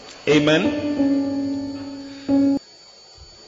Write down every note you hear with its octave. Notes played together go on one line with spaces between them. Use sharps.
D4
D4
C#4
C#4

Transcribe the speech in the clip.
Amen.